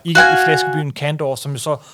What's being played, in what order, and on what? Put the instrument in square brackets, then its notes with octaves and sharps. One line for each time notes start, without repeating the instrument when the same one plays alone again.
[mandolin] F#4 F5 G5 G#5